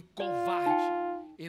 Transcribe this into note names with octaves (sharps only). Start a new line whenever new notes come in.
F4 D5
D#4 G5